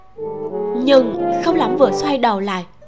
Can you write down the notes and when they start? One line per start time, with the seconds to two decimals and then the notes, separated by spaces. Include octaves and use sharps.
0.18 G#2 D#3 G3 A4
0.50 A2 F#3 G#4
0.81 A2 E3 G#3 E4
1.13 D#2 C#3 F3 G#3 F4
1.46 G#2 D#3 F#3 F#4
1.78 G2 D3 G3 G4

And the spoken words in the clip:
Nhưng không lắm vừa xoay đầu lại,